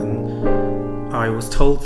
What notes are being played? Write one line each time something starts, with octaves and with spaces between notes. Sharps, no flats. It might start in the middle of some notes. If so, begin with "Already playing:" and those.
Already playing: A#2 G#3 D4 G4 C5
A#2
G#3 D4 G4 C5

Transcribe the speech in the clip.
and I was told